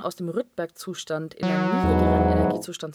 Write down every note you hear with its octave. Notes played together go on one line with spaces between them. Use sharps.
F#3
E2 G#2 B2 E3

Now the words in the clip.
aus dem Rydberg-Zustand in einen niedrigeren Energiezustand